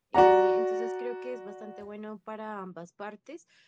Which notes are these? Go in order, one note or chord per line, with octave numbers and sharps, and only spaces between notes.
F#4 D5 F#5 A#5